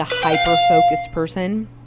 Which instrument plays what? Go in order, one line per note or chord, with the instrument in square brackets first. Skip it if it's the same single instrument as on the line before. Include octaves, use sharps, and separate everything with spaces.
[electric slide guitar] B4
G5
F5
F5